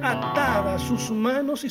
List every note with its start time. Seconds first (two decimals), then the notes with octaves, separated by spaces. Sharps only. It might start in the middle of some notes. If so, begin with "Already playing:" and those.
Already playing: C#3
0.09 A2 B3
0.22 B2 E3
0.35 A2
0.44 E2 B2
0.60 B3
0.77 C#3